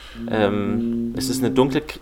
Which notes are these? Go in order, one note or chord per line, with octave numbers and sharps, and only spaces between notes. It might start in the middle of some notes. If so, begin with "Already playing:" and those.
A#2
A#2
C3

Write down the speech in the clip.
ähm, es ist eine dunkle,